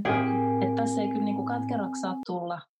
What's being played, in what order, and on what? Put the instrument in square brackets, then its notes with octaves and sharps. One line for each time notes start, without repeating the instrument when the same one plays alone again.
[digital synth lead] A2 [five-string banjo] A#3 G4 [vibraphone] C4 G#5 [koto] G#4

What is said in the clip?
Mm. Että tässä ei kyllä niin katkeraksi saa tulla,